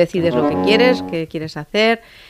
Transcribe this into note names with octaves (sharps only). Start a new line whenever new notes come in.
F#2
B2
D3
F#2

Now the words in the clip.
decides lo que quieres, qué quieres hacer,